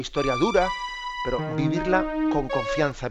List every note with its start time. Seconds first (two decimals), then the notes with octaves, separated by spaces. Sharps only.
0.16 D6
0.61 B5
1.38 D#3
1.75 D#4
2.49 C#5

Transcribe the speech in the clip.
historia dura, pero vivirla con confianza,